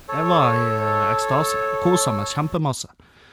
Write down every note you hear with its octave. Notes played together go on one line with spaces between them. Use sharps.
A4 C#5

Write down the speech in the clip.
Jeg var i eh, ekstase. Kosa meg kjempemasse.